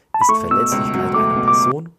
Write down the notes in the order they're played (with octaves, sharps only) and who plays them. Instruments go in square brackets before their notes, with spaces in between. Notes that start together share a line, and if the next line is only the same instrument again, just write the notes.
[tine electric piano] A5
B5
[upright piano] A3 [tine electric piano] C#6
[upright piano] B2 [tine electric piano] E6
[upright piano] C#2
F#3
[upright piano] A3 [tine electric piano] D6
[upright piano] B2
[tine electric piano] D6